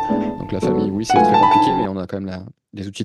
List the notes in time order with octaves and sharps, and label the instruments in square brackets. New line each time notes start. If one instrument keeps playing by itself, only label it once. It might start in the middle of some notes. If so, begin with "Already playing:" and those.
Already playing: [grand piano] A5
[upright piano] A2 G#3 B3 D4
D3 F#3 B3 F#4 A4
[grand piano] F#5
[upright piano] G#2 F#3 A3 F4 B4 [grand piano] G#5
[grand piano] A5
B5
A5
[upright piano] F#3